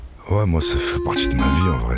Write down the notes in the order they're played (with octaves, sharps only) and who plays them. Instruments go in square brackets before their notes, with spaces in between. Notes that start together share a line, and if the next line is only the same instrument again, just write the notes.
[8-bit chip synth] F4
[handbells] C#4
[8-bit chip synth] G#3 C4 [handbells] G#5 C6 F6
[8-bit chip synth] D#6